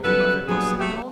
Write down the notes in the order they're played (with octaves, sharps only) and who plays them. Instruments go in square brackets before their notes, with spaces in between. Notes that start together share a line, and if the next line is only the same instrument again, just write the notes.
[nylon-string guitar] C#3 F#3 G3 [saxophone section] B3 A4 B4
[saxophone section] G2 B3 G#4 [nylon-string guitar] A#2 F#3
[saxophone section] A3 G4